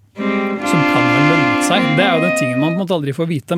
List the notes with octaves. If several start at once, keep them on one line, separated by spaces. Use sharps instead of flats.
G3 G#3 C4
C4 D4 F4
A#3 C4
D#5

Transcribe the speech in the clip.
som kan ha lønnet seg. Det er jo den tingen man på en måte aldri får vite.